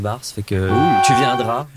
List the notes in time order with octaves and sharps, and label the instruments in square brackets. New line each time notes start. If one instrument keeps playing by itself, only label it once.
[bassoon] F#4 [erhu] G5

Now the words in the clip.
mars. Fait que Cool. tu viendras.